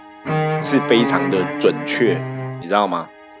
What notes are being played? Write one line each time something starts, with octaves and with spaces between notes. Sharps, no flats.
D#3
D3
C#3
D3
D3
C3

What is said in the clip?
是非常的准确，你知道吗？